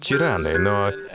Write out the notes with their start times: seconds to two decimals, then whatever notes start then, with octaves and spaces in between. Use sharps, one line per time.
0.12 G4 F6 G6
0.55 G4 F#6 G#6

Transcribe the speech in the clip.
тираны, но